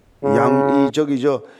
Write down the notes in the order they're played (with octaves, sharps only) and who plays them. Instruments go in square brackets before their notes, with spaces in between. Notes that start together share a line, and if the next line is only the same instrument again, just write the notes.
[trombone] C#3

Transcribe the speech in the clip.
양, 이, 저기, 저,